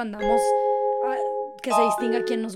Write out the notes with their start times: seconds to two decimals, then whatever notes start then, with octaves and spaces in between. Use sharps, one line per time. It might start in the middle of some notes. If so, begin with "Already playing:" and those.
0.19 G#4 C5 G#5
1.70 D#5 E5 G#5 A5 C6 D#6
1.98 F#4 A4